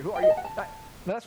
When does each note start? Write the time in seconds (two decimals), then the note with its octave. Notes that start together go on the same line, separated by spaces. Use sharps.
0.16 G5
0.23 D#5
0.30 A5
0.37 F#5
0.44 A5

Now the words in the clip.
Who are you? Now, that's